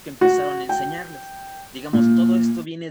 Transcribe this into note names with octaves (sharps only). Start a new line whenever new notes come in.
F#4
G5
A#2